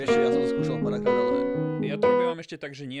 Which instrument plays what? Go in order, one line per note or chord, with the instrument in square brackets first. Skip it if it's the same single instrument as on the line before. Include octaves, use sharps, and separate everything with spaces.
[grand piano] A#3 [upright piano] F#4
[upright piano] C#4
D#3
G#3
[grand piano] B3 [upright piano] F#4
[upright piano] C#4
D#3
G#3
[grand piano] B3 [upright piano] B4